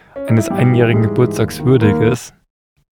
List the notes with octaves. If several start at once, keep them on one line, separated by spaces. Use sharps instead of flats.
C#4
D#4
E4
G#2 G3 G4
E3
G#2 G#3 G#4
E3
D#2
D#3
D#2 A#3 A#4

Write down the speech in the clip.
eines einjährigen Geburtstags würdig ist.